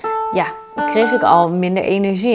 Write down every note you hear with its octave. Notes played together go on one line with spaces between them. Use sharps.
A4
D4
F#5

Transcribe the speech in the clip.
ja, kreeg ik al minder energie.